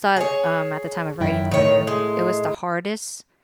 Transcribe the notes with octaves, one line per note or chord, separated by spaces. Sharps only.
G#4 C#5
F#2 E4 G5
A2 D#3 C#5
G#3